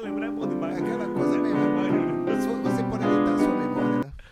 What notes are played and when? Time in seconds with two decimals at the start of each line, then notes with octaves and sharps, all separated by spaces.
0.03 G#3 D4 G4
0.41 D3 G3 C4 F4
0.78 F3 G#3 B3
1.15 C3 F3 B3 D4 G#4
1.52 D3 F3 G#3 B3 D4
1.89 C3 F3 C4 D#4 G4
2.27 G#3 C4 G4
2.64 B2 G3 C4 G4
3.02 G#3 B3 D4 F4 G#4
3.39 G3 B3 D#4 G4
3.76 B2 G#3 B3 D4